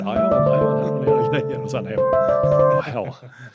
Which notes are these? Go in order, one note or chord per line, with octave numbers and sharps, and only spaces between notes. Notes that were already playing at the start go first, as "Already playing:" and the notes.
Already playing: G3
A3 E5
D5
D3
C5
A3 A4
A3
C3 A4
C3
C3
G3
G3 C5
E5
G3
D5
D3 C5
D5
C5